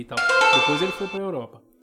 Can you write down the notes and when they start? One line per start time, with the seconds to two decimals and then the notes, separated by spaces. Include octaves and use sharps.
0.17 F5
0.29 C5
0.41 A4
0.53 D6